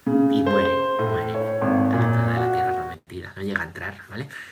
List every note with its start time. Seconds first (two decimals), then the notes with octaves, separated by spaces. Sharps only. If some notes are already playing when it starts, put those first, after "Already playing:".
0.06 C#3
0.46 C5
0.99 A2
1.35 C#5
1.61 G#1
1.93 A#2
2.36 F#4